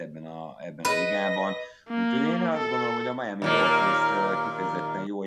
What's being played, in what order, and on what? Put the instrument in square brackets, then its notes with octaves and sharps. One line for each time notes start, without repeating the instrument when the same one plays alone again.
[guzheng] B4 [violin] D#5 A#6
[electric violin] A#3
A4
[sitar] D#2 A#2 A#3